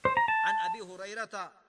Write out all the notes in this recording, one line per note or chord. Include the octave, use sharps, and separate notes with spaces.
C5
A#5
A5